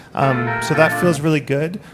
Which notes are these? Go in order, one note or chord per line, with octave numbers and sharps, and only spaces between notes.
A3 F4 A4
A#2 G4 A#4
G4
A#2 F4 A4
D4 F4
A3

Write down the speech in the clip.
Um, so that feels really good.